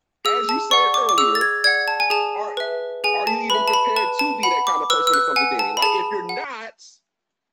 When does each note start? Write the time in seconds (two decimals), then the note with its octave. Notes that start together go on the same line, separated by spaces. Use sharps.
0.25 G#4 E6
0.49 A5
0.71 D5 F#5 C#6
0.94 D6
1.09 D6
1.18 G#4 E6
1.35 A6
1.41 G#6
1.64 D5 F#5 G#6
1.88 A5
2.00 G#5
2.10 G#4 A5
2.57 B4 E5
3.04 G#4 G#5
3.27 A5
3.50 B4 E5 B5
3.68 A5
3.73 B5
3.96 B4 A5
4.19 A5
4.43 F#5 B5
4.67 D6
4.90 B4 E6
5.07 E6
5.14 F#6
5.36 F#5 G#5
5.59 A5
5.77 B5
5.82 G#4 A5
6.29 F#5